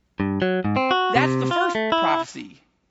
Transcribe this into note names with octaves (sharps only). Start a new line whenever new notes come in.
G2
F#3
G#2
C4
F#4
C3
F4
A3
E4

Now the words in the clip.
that's the first prophecy